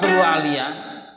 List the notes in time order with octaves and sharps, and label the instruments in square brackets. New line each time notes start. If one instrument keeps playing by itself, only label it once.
[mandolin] D4
F#5
F#4